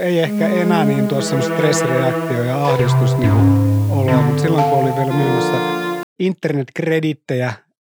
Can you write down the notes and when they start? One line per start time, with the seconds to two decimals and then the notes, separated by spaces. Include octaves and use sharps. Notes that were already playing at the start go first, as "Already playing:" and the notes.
0.24 G#3
1.16 E3
2.65 B4 F#5 B5
2.79 C3
3.24 G#2 C#4
4.08 D3 C4
4.58 F5 A5
5.10 D3 F3 A#3 F4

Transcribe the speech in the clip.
Ei ehkä enää niin tuossa semmoista stressireaktio ja ahdistus niin oloa, mutta silloin kun oli vielä myymässä internetkredittejä